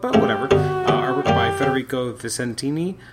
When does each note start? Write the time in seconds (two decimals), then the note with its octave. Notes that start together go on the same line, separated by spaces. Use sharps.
0.13 G#2 F3 A3 C4 G4
0.51 G2 D3 G3 B3 D#4 F#4
0.88 E3 G3 B3
1.25 F#2 D#3 G3 A#3 G4
1.63 C#3